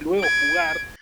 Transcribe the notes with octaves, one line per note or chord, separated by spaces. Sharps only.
G#6 D7